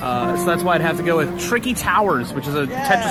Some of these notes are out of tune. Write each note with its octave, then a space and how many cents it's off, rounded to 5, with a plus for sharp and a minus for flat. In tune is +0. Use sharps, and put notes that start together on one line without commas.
F#3 -15 F4 +0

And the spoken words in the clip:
Uh, so that's why I'd have to go with Tricky Towers, which is a Tetris